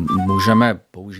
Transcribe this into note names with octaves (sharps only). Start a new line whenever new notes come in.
D6
F#5
C6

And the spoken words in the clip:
Můžeme použít...